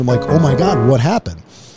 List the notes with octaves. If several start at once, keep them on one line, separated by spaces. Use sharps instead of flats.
C#3 B4
F#2
G#3 B4
F#4
G#3 G#4